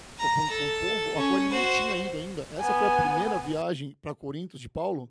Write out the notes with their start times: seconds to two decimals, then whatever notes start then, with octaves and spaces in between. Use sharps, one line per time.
0.18 A#5
0.50 A4
1.17 C#4
1.50 F#4 C5
2.58 B3 G#5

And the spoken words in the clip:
ou para um, pra um povo, a qual ele não tinha ido ainda? Essa foi a primeira viagem para Corintos de Paulo?